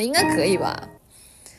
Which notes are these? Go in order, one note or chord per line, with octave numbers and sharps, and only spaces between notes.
B1 E2 D#4 A#5 A#6 D#7